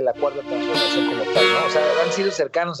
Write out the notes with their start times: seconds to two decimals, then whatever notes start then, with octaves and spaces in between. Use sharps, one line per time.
0.12 D4 F4
0.44 D4 F4
0.74 A#3 D4
1.05 F#4 A#4
1.35 F#3 A#3 A#4 D5
1.66 B4 D#5
1.97 A#4 D5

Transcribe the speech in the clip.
la Cuarta Transformación como tal, ¿no? O sea, han sido cercanos